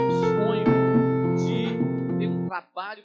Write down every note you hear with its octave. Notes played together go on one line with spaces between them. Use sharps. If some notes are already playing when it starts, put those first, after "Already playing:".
Already playing: C3 A#4
F3
A4
G#3
C3 A4
C3
F3
A#3
C3
F3